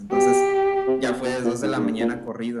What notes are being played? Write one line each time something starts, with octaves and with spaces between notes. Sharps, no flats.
B2 G4
C3
C3
B2
B2
A#2
G#2
G#2
G2
A#2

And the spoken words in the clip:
Entonces, ya fue de 2 de la mañana corrido.